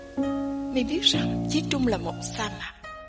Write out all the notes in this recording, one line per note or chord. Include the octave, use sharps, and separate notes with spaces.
C#4
A#1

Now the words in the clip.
Mi biết rằng Chí Trung là một sa mạc.